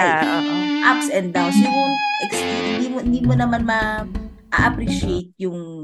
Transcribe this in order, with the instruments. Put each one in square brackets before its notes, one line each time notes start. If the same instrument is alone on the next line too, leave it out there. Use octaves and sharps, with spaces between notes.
[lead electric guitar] D4
C#4
G#5
F4 A4
[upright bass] E3
C3
E2
G#3
A3
F#3
A3
[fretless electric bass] B1 G#2 D#3 C4
G#1
A1 F#3 A3 C#4
F#1 F2 C4 D4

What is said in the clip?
Yeah, oo. Ups and downs. You Mhm. won't, ex- hindi mo, hindi mo naman ma, appreciate yung